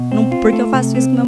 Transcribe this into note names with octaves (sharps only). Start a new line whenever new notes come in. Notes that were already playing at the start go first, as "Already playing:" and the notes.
Already playing: B2
C4
F4
A3
C3
C4